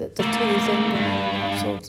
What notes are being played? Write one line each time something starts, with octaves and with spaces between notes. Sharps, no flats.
A3 A#3
G2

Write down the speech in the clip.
it, the teething and all that sort